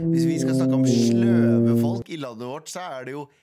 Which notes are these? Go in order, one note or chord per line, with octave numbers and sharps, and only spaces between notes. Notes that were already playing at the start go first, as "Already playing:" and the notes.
Already playing: E3
C3
A#2